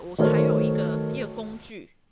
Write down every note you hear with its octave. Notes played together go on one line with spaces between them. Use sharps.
D#3 F#3 A3 C5 C#5 F6